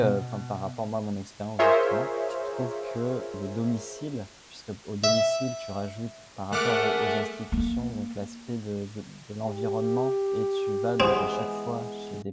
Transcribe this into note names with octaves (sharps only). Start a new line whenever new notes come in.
B2
F4 G#4 A#4 C5 C#5 E5
E5
A3 G#4 A#4 E5 F#5 D6 F6 F#6
A#3
G4
E3 G#3 B3 C4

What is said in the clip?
euh, enfin, par rapport à mon expérience justement, je trouve que le domicile, puisque au domicile tu rajoutes par rapport aux, institutions, donc l'aspect de, de, de l'environnement, et tu vas donc à chaque fois chez des